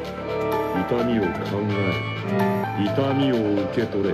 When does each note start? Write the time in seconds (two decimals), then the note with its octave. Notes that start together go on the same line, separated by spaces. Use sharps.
0.18 D#4 A4 D5 E5
1.02 G#3
1.68 D5 C#6
2.21 B2 G3 D#5 F5